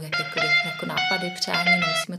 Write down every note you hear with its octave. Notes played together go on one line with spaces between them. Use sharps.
F5
E5
F5
F#5
F5
F5
E5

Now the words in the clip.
jakékoliv jako nápady, přání, nemusíme